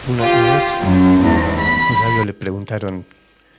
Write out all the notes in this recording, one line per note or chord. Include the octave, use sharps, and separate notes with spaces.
F4 G4
F#2
E2 G#2
B5